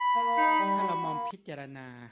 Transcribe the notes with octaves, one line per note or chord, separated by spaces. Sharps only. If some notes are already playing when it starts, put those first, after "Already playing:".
Already playing: B5
A#3
D#4
G3
F#4
A#3